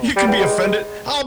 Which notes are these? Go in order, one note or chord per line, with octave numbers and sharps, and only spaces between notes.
G3
E2
G#3